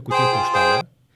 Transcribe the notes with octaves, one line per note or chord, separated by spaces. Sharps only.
G#4 C5 G5
F4
G#4 C5 G5